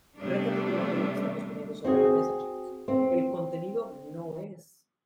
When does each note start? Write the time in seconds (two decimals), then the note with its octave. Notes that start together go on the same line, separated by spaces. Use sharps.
0.17 C3 G3 A3 B3 D4
1.84 C4 F#4 G#4
2.88 C4